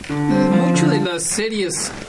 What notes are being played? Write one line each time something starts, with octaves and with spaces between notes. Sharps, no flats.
D3
C4
F3
D3